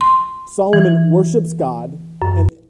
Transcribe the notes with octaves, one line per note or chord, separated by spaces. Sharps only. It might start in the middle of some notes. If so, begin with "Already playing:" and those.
C6
E3
F#2